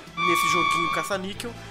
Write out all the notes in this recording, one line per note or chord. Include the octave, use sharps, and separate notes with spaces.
C#6 D6